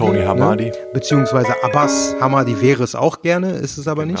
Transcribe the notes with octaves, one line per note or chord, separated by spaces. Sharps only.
F#4 A4 D5 D#5
A4 E5 D#6
C5 B5 B6 C#7
G#6 D#7
C#4 G#4 D5 D#5 C#6 F6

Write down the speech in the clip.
Tony Hamadi. Ne? Beziehungsweise Abbas Hamadi wäre es auch gerne, ist es aber Genau.